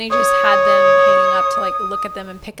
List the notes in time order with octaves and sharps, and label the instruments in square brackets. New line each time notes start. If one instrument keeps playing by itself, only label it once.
[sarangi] C#5 [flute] D#6